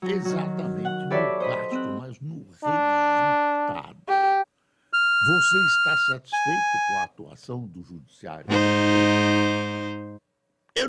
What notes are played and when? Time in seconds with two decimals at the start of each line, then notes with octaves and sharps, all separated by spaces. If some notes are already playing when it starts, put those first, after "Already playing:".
0.02 F#3 A#5
0.25 D#3 F#3
0.85 F#5
1.10 G4 A4 B4 C#5 D5 E5
1.40 C5 D#5 B5
1.71 C4 F#6
2.65 D4
4.08 G4
4.93 F6
6.33 G#5
8.48 G#2 D#4 C5